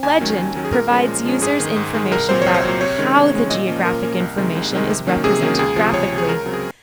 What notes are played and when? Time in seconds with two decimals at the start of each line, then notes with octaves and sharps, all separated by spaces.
0.03 D#2 G#5
0.20 D#3 F#3 C#4
0.38 D#2
0.55 D#3 F#3 C#4
0.65 G#4
0.73 A#2 A#4
0.90 F3 G#3 C#4
1.07 A#2
1.25 F3 G#3 C#4
1.42 G#2 G#4
1.60 D#3 G#3
1.76 G#2
1.94 D#3 G#3
2.11 C2 A#4
2.29 A#2 F#3 C4 C5
2.42 C2 C#5
2.54 C5
2.64 A#2 F#3 C4
2.81 C3 C#5
2.98 D#3 G#3 C#4
3.16 C3
3.33 D#3 G#3 C#4
3.50 A#2 D#5
3.68 F3 A#3 C#4
3.85 A#2 A#4
4.03 F3 A#3 C#4
4.20 C2
4.37 C3 D#3 G#3
4.55 C2
4.72 C3 D#3 G#3
4.90 C3
5.07 D#3 F#3 A#3 C#4
5.24 C3 G#4
5.41 D#3 F#3 A#3 C#4
5.59 C#2 G#4
5.76 C3 F3
5.94 C#2 C#5
6.11 C3 F3
6.18 G#4
6.28 C#2 A#4
6.46 C#3 F#3 C4
6.54 G#4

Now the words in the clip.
legend provides users information about how the geographic information is represented graphically.